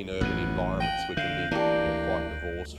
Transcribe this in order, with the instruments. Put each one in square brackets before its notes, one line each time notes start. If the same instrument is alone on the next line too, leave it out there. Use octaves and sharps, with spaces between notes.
[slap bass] A1 F#2 A2 [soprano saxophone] B3 [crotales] F#6 D#7
[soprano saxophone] G5 [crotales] A#6 D#7 F#7
[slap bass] D3 [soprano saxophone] F5 [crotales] G6 C7 D7
[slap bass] E3 [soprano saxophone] A#3 [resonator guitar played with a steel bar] D4 G4